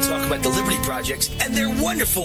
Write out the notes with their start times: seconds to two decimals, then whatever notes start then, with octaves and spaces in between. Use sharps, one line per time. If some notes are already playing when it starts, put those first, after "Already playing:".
Already playing: C#4
0.42 C4
1.41 A3